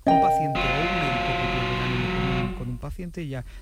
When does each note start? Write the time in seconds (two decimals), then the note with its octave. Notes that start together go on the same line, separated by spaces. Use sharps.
0.07 C3 C#4 A#4 D#5 G5
0.56 F#1 F#3 F4